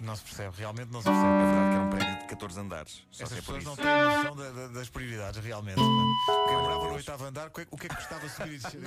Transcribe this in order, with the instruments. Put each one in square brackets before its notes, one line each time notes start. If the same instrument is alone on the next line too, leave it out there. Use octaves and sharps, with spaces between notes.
[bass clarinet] G3 [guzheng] D4 F#4
[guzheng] F5 G#5 A#5
[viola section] D4
[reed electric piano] C3 A3 [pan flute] B5
[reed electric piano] G#4 E5 F#5